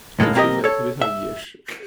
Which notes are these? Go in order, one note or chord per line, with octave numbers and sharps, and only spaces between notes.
C#2 A2 D#3 G#3 A#3
B1 A#3 C4 G4 A#4 D#5
A4 C#5
E5